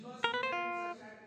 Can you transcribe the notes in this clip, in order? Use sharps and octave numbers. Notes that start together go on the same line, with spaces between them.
A#4
B4
C5
F4